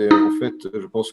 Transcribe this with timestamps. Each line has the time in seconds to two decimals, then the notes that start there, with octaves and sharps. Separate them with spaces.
0.11 D#4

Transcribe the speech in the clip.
Et en fait, je pense